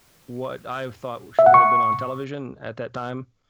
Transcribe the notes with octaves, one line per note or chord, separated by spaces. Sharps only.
E5
F#5
C#6